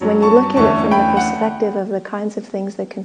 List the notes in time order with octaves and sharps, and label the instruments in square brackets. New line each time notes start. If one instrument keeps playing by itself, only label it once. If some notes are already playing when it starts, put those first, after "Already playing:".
Already playing: [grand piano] G2 F#3 C#4
A5 C#6
E2 D3 A3 C#4 A5 C#6
G5 B5
F#5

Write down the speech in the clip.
when you look at it from the perspective of the kinds of things that can